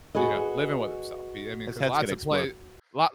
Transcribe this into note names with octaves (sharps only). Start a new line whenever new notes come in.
F#4 G#4 B4 D#5